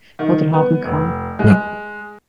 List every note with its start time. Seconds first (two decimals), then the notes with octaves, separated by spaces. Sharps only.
0.19 D#3
0.53 B3
0.85 F1
1.39 G#3